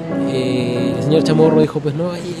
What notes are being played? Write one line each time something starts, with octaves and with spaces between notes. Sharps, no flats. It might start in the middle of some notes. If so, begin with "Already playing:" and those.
Already playing: E3
G3 C#4
E3
G3 C#4
E3
G3 C#4
E3
G3 C#4
A#2
G3 A#3 D#4